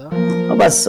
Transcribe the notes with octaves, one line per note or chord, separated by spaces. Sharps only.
F3 F#3 A#3 A#4